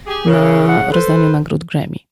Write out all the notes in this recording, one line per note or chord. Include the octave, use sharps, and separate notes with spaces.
G4 G#4
C#3 A#4
F#5
A4 B4 C5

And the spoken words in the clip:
na rozdaniu nagród Grammy.